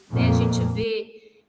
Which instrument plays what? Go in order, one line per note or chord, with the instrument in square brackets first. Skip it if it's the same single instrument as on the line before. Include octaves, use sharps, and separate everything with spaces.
[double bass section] F2 A#2 A#3